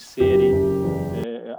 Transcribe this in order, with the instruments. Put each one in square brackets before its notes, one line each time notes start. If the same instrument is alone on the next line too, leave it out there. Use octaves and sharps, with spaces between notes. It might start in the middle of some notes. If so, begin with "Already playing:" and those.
[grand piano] F#1 G4
F#1
E2